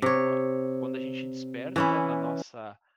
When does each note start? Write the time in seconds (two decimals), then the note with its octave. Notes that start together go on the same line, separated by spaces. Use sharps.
0.02 C3 C#5
1.76 E3 C#4 E4